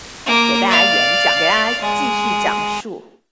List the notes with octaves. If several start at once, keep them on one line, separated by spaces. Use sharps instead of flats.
A#3 D6
D5 F5
G#3